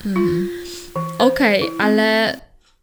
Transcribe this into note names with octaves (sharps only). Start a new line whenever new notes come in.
F4
E3
C5
E4
C4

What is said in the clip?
Mhm. Okej, okay, ale